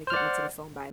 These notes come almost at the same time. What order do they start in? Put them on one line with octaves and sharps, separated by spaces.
C5 F6 D5 F#5